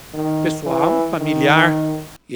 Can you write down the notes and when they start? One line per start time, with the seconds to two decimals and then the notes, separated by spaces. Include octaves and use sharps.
0.14 D#3
0.66 E3
1.19 D#3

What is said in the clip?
pessoal, familiar e